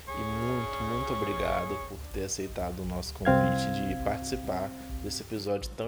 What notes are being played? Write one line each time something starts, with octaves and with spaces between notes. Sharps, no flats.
G#4 C#5
C2 C4 F5 G#6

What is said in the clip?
E muito, muito obrigado por ter aceitado o nosso convite de participar desse episódio tão